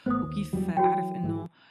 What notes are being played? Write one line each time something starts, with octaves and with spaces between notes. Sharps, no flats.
G#1 A3 B3 C5 D#6
D#2
E2 F#3 G3
E3 F#3 F#4 C#5 G5
G#2 E3 G#3